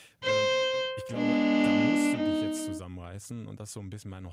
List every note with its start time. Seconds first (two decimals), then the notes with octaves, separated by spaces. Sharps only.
0.24 C5
1.14 G#3 B3 D4
2.17 D#4